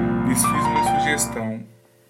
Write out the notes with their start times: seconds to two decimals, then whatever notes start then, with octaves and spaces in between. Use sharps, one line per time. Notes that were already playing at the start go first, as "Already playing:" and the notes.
Already playing: C2 A#2 F3
0.44 D6
0.55 C6
0.65 A#5
0.76 A#5
0.86 G5